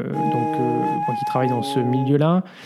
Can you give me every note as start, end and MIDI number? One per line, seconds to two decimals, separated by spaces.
0.15 0.99 51
0.15 2.06 80
1.40 2.20 49